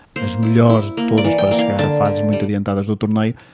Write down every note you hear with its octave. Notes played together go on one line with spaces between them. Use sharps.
A#3 C5
E4
E4
A#3
D5
E3
G5
A#3
F5
D3 A5
D3
G3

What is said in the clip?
as melhores de todas para chegar a fases muito adiantadas do torneio,